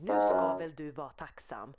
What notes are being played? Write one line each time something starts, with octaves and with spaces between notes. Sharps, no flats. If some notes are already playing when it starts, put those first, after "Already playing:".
G#2
F#2